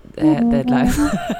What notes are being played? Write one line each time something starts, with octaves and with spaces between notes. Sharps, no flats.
D#4
A#3
B3
D4